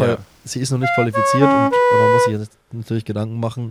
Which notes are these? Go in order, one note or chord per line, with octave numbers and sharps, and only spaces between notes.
F5
C#5
C#4
B4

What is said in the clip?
Fall, sie ist noch nicht qualifiziert und man muss sich jetzt natürlich Gedanken machen.